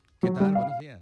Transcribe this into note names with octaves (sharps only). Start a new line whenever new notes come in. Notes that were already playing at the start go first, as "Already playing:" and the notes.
F#3
G3
F5